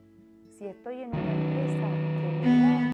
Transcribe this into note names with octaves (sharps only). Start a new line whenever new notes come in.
D#3 F#3
B3